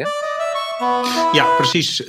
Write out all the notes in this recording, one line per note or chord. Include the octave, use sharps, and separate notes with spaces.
D5
D#5
E5
C#6
B3
D#6
E4
B4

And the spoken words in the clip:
Hè? Ja, precies.